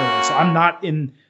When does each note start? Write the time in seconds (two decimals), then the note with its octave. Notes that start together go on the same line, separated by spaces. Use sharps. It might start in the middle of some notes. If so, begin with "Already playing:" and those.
Already playing: A#3 C#4 F#4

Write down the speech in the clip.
the way, so I'm not in